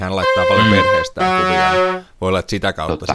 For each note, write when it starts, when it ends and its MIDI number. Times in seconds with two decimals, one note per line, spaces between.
0.23 1.02 72
1.20 1.94 54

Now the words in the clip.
hän laittaa paljon mm. perheestään kuvia, niin voi olla, että sitä kautta Totta.